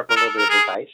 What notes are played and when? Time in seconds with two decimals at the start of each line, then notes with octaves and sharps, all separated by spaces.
0.10 A#4
0.16 A4
0.38 A#4
0.50 G#4